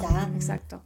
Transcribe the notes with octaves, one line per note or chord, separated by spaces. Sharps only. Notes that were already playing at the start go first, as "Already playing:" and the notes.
Already playing: F#3
D3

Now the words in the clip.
ya. Exacto.